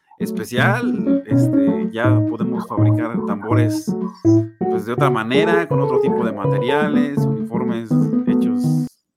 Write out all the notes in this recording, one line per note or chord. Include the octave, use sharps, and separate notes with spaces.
F#3 A3
B2 A3
B3
F#3 A3
C#4
B2 C#4
D#4
C#4
F#3 A3
A2 D#4
F#3 A3
A2 D#4
F#3 A3
A2 D#4
F#3 A3
A2 E4
F#3 A3 F#4
C#3 F#4
F#3 A3 G#4
A4
G#4
C#3 B4
A4
G#4
F#3 A3 A4
C#3 B4
B4
A4
F#3 A3
B3
C#3 A3
F#3 A3
D#3 B3
A3
B3
F#3 A3 B3
D#3